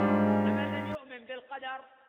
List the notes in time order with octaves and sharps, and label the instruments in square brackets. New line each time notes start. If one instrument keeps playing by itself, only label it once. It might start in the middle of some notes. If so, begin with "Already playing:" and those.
Already playing: [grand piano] G#2 G3 D4 F4 [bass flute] G#3